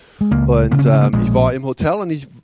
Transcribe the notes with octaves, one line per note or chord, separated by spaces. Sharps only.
G#3
C#2 A#3
C#3 A#3
C#4
A#3
C#4
A#3
A#1 G#3